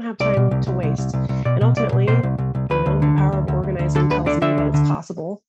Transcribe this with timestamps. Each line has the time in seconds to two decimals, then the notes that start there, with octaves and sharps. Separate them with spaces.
0.20 C2 D5
0.37 B2
0.51 C2
0.67 C2
0.83 C2
0.98 C2
1.14 C2
1.29 C2
1.45 B2 D5
1.61 B2
1.77 C2 D5
1.92 B2
2.08 B2 C5
2.23 C2
2.38 C2
2.55 C2
2.70 D2 B4
2.86 D2
3.02 D3
3.18 D2
3.32 D2
3.48 D2
3.63 D2
3.79 D2
3.95 D3 A4
4.10 D2 B4
4.26 D3 D5
4.42 D3 E5
4.58 D2
4.74 D3